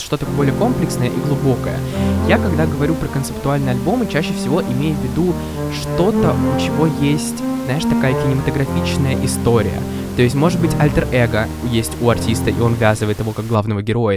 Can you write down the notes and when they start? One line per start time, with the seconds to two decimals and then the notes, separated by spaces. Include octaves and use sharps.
0.23 D2 C3 F3
1.08 D2 C3
1.91 F2 C3 G3
2.20 A3
2.48 A#3
2.76 D#2 C4
3.04 A#3
3.32 A3
3.59 D#2 G3
4.44 D#2
5.28 D#2 D#3
5.56 D3
5.84 D3
6.12 F2 C3 A3
6.40 C4
6.68 A#3
6.96 D#2 A#3
7.38 C4
7.80 D#2 A#3
8.08 D3
8.36 D#3
8.64 F2 C3 F3
9.06 G3
9.48 F2
9.53 C3
10.32 C2 A#2
10.60 D#3
10.89 D3
11.17 D#2 D#3
12.01 F2 C3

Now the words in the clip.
что-то более комплексное и глубокое. Я, когда говорю про концептуальные альбомы, чаще всего имею в виду что-то, у чего есть знаешь, такая кинематографичная история. То есть, может быть, альтер-эго есть у артиста, и он ввязывает его как главного героя